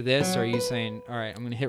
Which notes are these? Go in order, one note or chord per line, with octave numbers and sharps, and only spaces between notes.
F#3
B4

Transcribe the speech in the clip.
this or are you saying all right i'm gonna hit